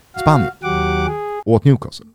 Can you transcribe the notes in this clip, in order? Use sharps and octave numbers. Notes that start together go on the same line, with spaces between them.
F#4 F5
D#2 F#3 G4 F#5 D6
G#4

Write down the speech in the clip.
i Spanien åt Newcastle.